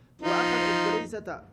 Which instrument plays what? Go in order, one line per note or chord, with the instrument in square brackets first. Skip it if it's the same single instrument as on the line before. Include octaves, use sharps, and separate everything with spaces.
[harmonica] F3 D#4